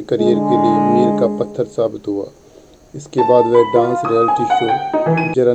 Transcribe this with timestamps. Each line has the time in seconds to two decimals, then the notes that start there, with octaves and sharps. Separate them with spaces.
0.17 D3 G#3
3.18 A5
3.54 B5
3.75 F4
4.05 D#6
4.28 G#5
4.50 F#5
4.68 G5
4.93 D#4
5.06 E3
5.17 D#7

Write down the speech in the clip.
करियर के लिए मील का पत्थर साबित हुआ। इसके बाद वह डांस रियलिटी शो जरा